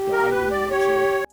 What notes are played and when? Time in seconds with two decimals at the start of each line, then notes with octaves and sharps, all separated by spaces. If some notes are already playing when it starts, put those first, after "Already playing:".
Already playing: G4
0.12 A#4
0.31 B4
0.51 D5
0.71 G4 C#5